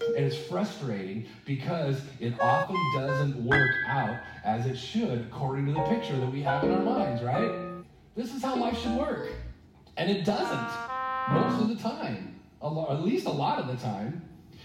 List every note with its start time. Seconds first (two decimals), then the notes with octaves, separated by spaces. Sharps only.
0.01 A#4
2.39 C#5
2.74 C6
3.08 C5
3.52 G6 G#6 B6
5.75 A#4 C#5 G5 A#5
6.46 C5 F5 G#5 B5 F6 F#6
6.62 G#3 C#4 F4 A#4
6.97 D5 G5
7.34 F3 C#5 D#6 A6
8.54 B3 D#4 F4 G4 G#4
8.71 E2 A#4 D6
8.84 C#2 E4 D5 G5
9.17 A4 B4
9.32 A#1
10.43 A#3
10.88 C4
11.31 F#2 B2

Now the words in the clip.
And it's frustrating because it often doesn't work out as it should according to the picture that we have in our minds, right? This is how life should work. And it doesn't most of the time, at least a lot of the time.